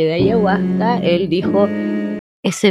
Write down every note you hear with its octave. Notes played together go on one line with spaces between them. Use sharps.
C#2 C#3 F3 F#3 G#3 C#4
G#2 F3 G#3 A3 D4